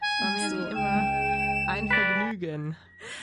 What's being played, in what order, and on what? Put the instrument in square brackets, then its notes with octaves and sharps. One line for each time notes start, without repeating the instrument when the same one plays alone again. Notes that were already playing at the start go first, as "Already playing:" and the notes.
[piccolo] G#5
[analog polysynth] D#4 F6
[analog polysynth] C#2 G#3 [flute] G5 [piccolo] E7
[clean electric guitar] B4 D5
[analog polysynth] G#5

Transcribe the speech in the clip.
Es war mir du. wie immer ein Vergnügen.